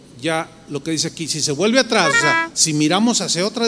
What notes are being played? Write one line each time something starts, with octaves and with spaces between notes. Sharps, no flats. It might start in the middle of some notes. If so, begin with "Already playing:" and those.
C#5
A#4
E4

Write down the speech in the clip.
ya lo que dice aquí, si se vuelve atrás, o sea, si miramos hacia otra